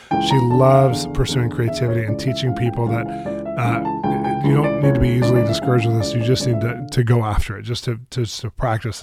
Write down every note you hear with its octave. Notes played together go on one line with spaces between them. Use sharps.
C#2 C#3 E3 G5
A#5
E2 D3 A5
F5
E2 D3
E2 D3
E2 D3 E5
C#5
C#2 C#3 E3 D5
E5
C#2 C#3 E3 F5
G5
C#2 C#3 E3 F5
F5
C#2 C#3 E3 D5
E5
C#2 C#3 E3 F5
A5
C#2 C#3 E3 G5
G5
C#2 C#3 E3
D5
C#2 C#3 E3 C#5
C#2 C#3 E3 D5
D5
E5
C#2 C#3 E3 F5
F5
C#2 C#3 E3 D5
D5
C#2 C#3 E3 D5
E5
F5
D3